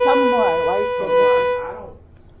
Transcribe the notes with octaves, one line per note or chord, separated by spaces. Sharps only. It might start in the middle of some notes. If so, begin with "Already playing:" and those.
Already playing: B4
B4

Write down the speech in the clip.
Tell me more. Why are you scared to like? I don't,